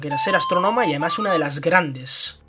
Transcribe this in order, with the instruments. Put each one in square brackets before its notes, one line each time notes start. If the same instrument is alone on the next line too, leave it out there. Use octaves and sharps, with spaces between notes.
[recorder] A5
C6
A#5
A5
A5
D6
D#6
D6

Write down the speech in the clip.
que era ser astrónoma y además una de las grandes,